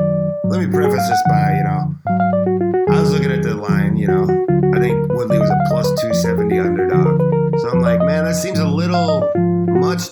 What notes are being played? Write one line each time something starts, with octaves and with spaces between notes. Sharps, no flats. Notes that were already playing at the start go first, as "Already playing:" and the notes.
Already playing: F#2 D#3 F#3 D5
G#2 F#3
F#4
G#4
F5
F#5
F#2 D3 F3 F#5
G#2 F#3 F5
F5
D5
F#4
F4
F#4
F2 D#3 F#3 G#4
F2 D#3 F#3
F#4
F#4
D#2 D3 F#3 F4
F#4
F#4
A#4
B4
D#2 D3 F#3 D5
D#5
F#5
F5
D#5
B4
D#5
F2 F3 D5
A#4
G#4
F#4
F4
F#4
D2 D3 F3 F#4
A#4
B4
A#4
A#4
F2 F3 B4
D5
D#5
G#2 F3
F5
D#5
D5
G#2 F3 F4
F4
F#4